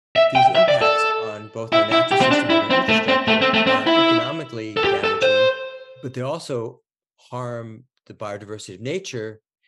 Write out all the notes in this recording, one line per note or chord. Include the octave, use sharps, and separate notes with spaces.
E5
G5
E5
D5
A4
E4
E4
G4
C4
D4
E4
C4
A3
C4
A3
C4
A3
C4
E4
A4
G4
A4
C5